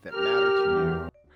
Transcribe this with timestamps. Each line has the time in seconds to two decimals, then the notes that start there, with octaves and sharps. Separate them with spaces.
0.12 G4 A#4 F6
0.64 E2